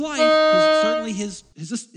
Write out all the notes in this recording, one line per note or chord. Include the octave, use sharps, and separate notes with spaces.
D#4